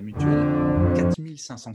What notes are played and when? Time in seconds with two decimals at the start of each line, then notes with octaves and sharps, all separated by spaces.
0.15 F2 D3
0.73 F2